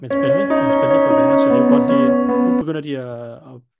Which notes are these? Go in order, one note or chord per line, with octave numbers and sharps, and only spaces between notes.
C#4
C#4
D#4
C#4
C#4
D#4
C#4
B3
B3
C#4
C#4
B3